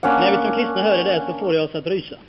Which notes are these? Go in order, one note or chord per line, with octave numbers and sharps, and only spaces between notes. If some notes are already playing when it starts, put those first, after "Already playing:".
A#3 C#4 D4 F#5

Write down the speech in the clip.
Och när vi som kristna hör det där så får det oss att rysa.